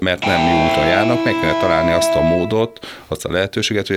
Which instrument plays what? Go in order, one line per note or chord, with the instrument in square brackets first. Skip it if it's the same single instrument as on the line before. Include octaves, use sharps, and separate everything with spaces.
[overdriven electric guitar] E4 G5